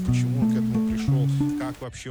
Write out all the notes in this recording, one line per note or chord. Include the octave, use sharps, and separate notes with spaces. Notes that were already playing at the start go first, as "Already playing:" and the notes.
Already playing: F#3
B2
A3
A3
C#3
D4